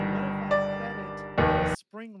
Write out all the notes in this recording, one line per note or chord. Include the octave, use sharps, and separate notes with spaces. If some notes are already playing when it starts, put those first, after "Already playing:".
Already playing: G1 G2 D#3
D5
F1 D#2 D#3